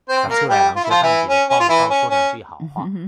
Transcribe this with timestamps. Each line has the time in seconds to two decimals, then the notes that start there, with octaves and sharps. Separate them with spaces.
0.09 C4 C5
0.29 A#3 A#4
0.49 G3 G4
0.76 F4
0.84 E4
0.90 F3 F4
1.03 E3 E4
1.29 C#4
1.50 C#4
1.60 F4
1.69 E3 E4
1.90 C#4
2.11 C#4